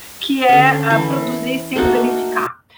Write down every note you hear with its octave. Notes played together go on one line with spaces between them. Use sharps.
D3 C#4
E3
A3 A#3 D#4 F#4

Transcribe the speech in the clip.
que é uh, produzir sem danificar.